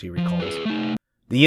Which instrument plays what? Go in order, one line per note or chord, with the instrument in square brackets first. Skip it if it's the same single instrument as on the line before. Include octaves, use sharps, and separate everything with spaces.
[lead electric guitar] F3
G#4 B4
A3 D#4